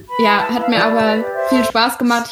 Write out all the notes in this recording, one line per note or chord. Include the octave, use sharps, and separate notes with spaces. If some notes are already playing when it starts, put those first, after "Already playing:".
B4 B5
E4
B4 A5
E4
F5
E4 D5
G4
B4
G4
C5 E5
A4